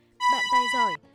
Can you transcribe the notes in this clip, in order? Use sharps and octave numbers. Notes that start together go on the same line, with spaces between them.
B5